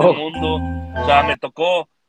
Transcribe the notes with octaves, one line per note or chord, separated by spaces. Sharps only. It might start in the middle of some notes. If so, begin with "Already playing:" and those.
E2 C4 G5
E2 B2 A3 G6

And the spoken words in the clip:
del mundo, o sea, me tocó,